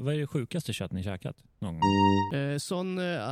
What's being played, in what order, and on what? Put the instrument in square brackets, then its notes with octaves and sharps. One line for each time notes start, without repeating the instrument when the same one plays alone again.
[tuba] G2 [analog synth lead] A#5